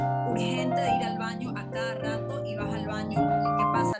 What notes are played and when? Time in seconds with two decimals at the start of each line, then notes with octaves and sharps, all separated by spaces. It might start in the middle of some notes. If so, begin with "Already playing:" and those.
Already playing: C3 G3 D4 F5
0.29 C3 F3 C4 D#4
0.58 D#5
0.71 F5
0.85 G#2 F3 A#3 G5
1.43 C3 G3 A#3 D4
1.72 C5
2.01 A#2 G3 D4 D5
2.15 D5
2.30 D5
2.58 F2 D#3 G#3 C4
2.87 D#5
3.16 D3 G#3 D4 F5
3.31 F5
3.45 D6
3.59 C6
3.73 A#2 F3 C4 D#4 A#5